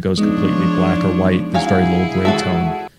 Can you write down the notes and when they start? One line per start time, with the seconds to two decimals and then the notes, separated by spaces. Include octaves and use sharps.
0.18 F3 G#3 B3 D4 D#4 C#5
1.54 F#3 E4 G#4 F5 G#5
2.25 G#3 F#4 A4 E5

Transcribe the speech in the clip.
goes completely black or white. There's very little gray tone,